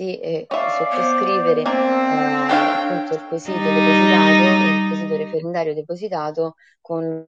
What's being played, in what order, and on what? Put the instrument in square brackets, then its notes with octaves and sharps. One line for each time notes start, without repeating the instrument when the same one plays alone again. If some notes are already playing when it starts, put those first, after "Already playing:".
[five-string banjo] C#4 E5 [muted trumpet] D5 [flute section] F5
[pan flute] B3 [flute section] C5 D6
[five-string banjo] A#3 D4 [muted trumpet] C4 [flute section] C5
[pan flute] D4 [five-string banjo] A4 C#5 F5 [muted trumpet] G5
[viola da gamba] G3 D#4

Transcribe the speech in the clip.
e sottoscrivere eh, appunto il quesito depositato, il quesito referendario depositato con